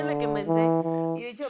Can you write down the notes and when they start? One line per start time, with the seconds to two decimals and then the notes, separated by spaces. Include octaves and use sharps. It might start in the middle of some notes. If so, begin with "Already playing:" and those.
Already playing: D3
0.47 E3
0.84 E3